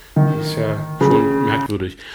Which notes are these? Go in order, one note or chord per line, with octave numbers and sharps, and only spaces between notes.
D#3
C#3